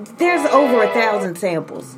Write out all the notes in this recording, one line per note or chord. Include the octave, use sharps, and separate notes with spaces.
G#4 B4 D5 E5 F#5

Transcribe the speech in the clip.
there's over a thousand samples.